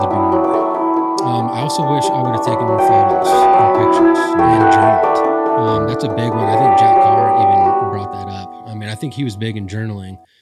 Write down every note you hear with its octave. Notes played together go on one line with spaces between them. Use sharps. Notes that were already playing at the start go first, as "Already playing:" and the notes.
Already playing: F#3 B3 D4 G5
E4
F#3
D6
A3 C#6
E4
E4
G3
D4
D4
D4
G3
D4
C#6
F#3 B5
F#3
G5
F#3
F#5
F#3 F#5
F#5 G5
B3
A5
F#3
B5
E4 A5
E4
E4
A3 G5
G5
A3 F#5
A3 E5
A3 D5
D4
A3
D4
D4
D4
B3 B4
G4
A4
F#3
G4
D4
F#3 F#4 G4
B3
D4
G3 F#4